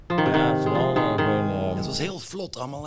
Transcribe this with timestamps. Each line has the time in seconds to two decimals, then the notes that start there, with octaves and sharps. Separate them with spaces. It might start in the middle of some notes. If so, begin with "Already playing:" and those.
0.10 F3
0.18 D#3
0.26 C3
0.34 D#3
0.66 G#3
0.75 F3
0.96 D#3 G#3
1.18 D#3 G#3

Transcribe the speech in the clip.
Ja, vooral eh, gewoon. ehm, Het was heel vlot allemaal.